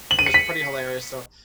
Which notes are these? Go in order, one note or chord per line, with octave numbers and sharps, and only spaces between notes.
F#7
D#7
C#7
B6